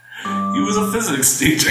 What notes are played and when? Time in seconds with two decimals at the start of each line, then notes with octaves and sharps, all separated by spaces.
0.25 G2 D6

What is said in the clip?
He was a physics teacher.